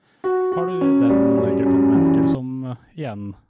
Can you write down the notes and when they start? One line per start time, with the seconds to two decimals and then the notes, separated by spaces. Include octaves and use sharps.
0.24 F#4
0.52 F#4
0.81 C#4
1.09 G3
1.37 F#2
1.66 F#2
1.95 E3